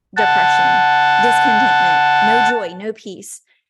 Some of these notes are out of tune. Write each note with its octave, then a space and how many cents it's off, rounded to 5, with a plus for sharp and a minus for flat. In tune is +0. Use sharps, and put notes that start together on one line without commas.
F#5 +0 A5 +0